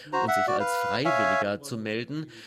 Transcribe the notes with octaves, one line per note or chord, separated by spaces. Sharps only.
F#4 C5 A#5
E5 F#5
F#4 D5
B4 F5
C#5 E5 F5 G#5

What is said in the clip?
und sich als Freiwilliger zu melden